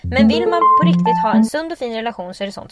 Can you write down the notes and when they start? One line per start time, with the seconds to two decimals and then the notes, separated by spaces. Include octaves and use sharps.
0.04 F2
0.19 A3
0.33 A#4
0.46 A4
0.61 C6
0.82 F3
1.06 A5
1.33 A3